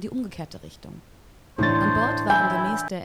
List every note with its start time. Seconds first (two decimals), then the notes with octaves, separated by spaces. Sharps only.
1.59 A2 E3 D4 C5 C#5 A6
2.30 E4 G#5 G6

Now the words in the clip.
die umgekehrte Richtung. An Bord waren gemäß der